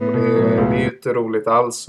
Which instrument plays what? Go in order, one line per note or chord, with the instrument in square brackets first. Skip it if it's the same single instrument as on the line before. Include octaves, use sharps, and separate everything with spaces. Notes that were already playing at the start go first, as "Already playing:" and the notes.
Already playing: [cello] A2 [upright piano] B3
[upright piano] B2
[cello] A2 [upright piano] F#3
[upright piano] C#2